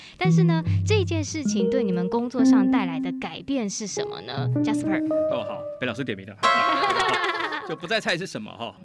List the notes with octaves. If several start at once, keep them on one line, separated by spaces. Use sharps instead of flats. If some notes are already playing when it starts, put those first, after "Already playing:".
E3
G2
G#3
A#4
C4
G#4
B2
D4
D#4
D#5
D5
C5 C#5 E5 F5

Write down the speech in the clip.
但是呢，这件事情对你们工作上带来的改变是什么呢？Jasper，哦，好，被老师点名了，好，就不在菜是什么哈？